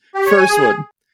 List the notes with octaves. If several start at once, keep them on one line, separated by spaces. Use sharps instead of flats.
G4
C#5
G#5
G#4